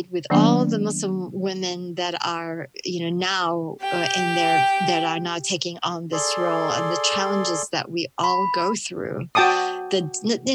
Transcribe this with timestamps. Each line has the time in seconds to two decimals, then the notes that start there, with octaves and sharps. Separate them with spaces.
0.30 D#3 F#3 A#3 B3 D4
3.82 G4 G5
6.13 G#4 A4 D5 C6
8.24 B5
9.35 F#4 G5 A5 D6 D#6